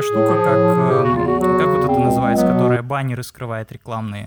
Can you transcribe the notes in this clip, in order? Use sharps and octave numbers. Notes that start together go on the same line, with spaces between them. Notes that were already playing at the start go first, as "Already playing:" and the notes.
Already playing: G#4
A2
F3
A2
F3
A2
C#3 G4
E2 F#4
F4
E2 F#4
F#3 F#4
C#3
E2
B2 C4
C#2
C#2
F#3 B3
B2